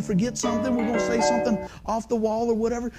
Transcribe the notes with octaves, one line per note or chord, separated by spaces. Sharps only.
D2
G2 G#4 A4 D#5 B5
D4 C#5 G5
D3 F#3 D#4 F#4 B4 D5
D5 F#5 A5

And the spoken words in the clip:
forget something, we're gonna say something off the wall or whatever.